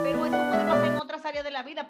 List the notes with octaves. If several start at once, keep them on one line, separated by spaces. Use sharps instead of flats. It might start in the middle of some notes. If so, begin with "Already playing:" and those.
Already playing: E3 D5
B3
D4 F#5
G#3 E5
E5
B2 D5